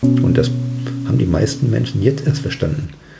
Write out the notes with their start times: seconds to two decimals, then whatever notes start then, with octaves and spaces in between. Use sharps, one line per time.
0.03 B2 C#4